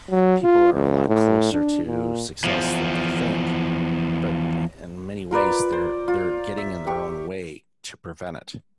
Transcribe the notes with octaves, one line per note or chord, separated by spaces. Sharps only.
F#3
F4
C#2
A2
D4
A#2
E2 F3
F4 A#4 B4 D5
C5
F4
E5
G4 C#6